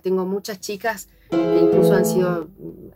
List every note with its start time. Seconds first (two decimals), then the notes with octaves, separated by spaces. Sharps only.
1.32 E4 G#4 C5 F5
1.72 E3 A3